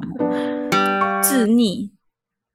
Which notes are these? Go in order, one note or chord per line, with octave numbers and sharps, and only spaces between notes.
B3 D4
G3
F5 C#6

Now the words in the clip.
自逆。